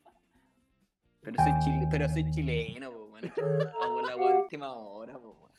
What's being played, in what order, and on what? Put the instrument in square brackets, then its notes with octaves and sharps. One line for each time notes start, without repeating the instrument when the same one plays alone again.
[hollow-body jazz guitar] D#2 [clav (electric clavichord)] G5 G#5
[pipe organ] D#3 G#4 A4 C#5
A4 A#5
F#4 G4 F5 F#5